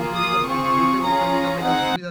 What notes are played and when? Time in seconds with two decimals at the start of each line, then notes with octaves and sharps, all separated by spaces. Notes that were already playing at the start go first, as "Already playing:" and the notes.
Already playing: A#3 F4 G#4
0.15 D#6
0.44 C4 F4 G#4 C#6
1.03 C#4 F4 G#4 A#5
1.61 C4 D#4 G#4 F#5